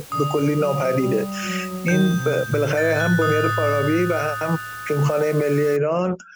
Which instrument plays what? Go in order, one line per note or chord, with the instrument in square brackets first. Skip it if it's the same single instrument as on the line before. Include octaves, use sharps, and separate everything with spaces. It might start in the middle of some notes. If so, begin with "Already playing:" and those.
[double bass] D3 [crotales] D#6
[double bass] F#3
G3
F#3
[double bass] D#3 [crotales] G6
[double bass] C3
A#2
[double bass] A2 [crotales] A6
[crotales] F#6
D#6
D#6
D#6